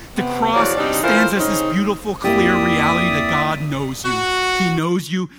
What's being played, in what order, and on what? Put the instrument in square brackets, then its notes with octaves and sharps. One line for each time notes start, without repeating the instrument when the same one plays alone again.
[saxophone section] C3 B3
E2 F3 F#4 C#5 D5
C3 G3 D4 D#4
E3 A3 F4 A#4 C5
C#3 C4 C#4 D#4
[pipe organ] F2 [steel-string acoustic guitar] A#3 E4 G4 [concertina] D5 E5 D#6
[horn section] F#4